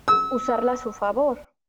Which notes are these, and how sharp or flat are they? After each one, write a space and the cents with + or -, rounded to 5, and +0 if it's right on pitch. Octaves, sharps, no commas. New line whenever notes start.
E6 -30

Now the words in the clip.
usarla a su favor,